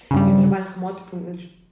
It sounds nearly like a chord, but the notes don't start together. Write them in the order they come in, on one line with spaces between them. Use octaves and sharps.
C#3 G2 G3